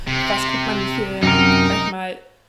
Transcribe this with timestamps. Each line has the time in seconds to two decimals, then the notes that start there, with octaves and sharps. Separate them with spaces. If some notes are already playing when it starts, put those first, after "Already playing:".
0.07 C3
1.23 F#2 C3 D#4 A#4